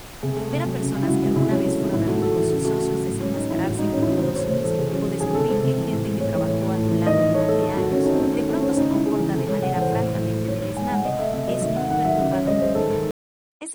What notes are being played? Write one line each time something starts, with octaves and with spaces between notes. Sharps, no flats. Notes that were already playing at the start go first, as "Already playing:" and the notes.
C3 G#4
A3
C3
F#3
C#3
C#3
E4
G#3 F#4
G#3
C3 E4
F#3 C#4
A3
D#3
A2 E4
A3 F#4
A2 A4
E3
C#3 A4
A3 F#4
C#3
F#3
A2
G#3 C#4
A2 D#4
E3 E4
A2 F#4
G#3 D#4
A2 C#4
E4
E3 F#4
C3 C5
A3 C#5
C3 C5
E3 A4
C3 G#4
F#3 C#4
A3 C#4
D#3 G#4
C3 A4
G#3 C5
C3
E3
A2
G#3
A2 C#5
E3 C#5
A2
A3
A2
E3
D#3 D#5
D#3
A3 C#5
A3 A4
D#3 A4
D#3 F#4
A3 C#4
A3 D#4
C4
D#3 C#4
D#3
A3 C4
A3 C#4
C#3 D#4
G#3 E4
C#3 G#4
E3
G#4
C3 A4
G#3 C#5
C3 F#5
A4
E3 C5
A2
A3
A2
F#3
D#3 C#5
D#3
G#3 G#5
G#3 F#5
C3 D#5
A3 E5
C3 E5
F#3 D#5
D#3 E5
A3 F#5
D#3 F#5
F#3 E5
C#3 E5
C#3 C#5
G#3 D#5
G#3 C5
D#3 A4
D#3